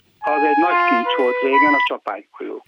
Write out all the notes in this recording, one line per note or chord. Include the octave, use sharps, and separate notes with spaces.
G#5
F4
B4
B5